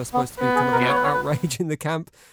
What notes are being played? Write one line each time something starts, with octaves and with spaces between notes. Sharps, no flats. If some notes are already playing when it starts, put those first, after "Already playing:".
B3
B3
G#4
A#4
C#5
B4
C#5
B4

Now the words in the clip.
was supposed to be kind of an out- outrage in the camp?